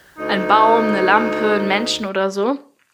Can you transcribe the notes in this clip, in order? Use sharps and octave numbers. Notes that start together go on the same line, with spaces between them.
D2 D#4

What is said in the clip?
ein Baum, eine Lampe, einen Menschen oder so.